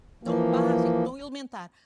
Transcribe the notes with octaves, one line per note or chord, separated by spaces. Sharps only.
E3 F3 A#3